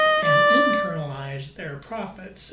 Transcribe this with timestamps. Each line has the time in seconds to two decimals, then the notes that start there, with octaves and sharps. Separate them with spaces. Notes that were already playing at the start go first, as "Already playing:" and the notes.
Already playing: D#5
0.25 D5